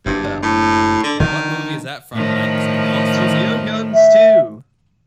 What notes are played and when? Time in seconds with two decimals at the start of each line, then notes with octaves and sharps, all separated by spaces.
0.06 F#1 G2 D4
0.43 A2
1.03 D3
1.20 D3 D#3 F3
2.13 A2 D#3 F3
3.93 E5